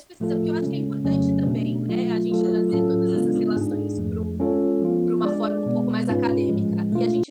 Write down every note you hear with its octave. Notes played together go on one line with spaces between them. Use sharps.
A2 F3 A3 F4 A4
C#3 G#3 C#4
F2 C#3 F#3 A3 C#4
B2 A3 D4
F#3 A3 F4
F#3 A3 F4 A4
A2 F#3 C#4 F4 A4
C#3 G#3 B3 D4 F4
G#2 G#3 D4 G#4
F2 F3 A3
G#3 C#4 F4 A4 C#5
F3 B3 F4
G#3 D4 G#4 D5
B2 G#3 B3
G#2 G#3 C#4 F4 B4
A2 F3 G#3
B2 A3 D4 F4